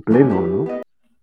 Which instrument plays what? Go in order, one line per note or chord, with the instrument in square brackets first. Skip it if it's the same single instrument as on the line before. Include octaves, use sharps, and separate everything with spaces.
[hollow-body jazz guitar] F#3 A3 C#4 G4 G#5
E4 G4 B4
B3 D#5